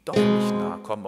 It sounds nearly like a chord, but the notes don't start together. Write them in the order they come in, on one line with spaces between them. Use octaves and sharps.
C4 G#3 B2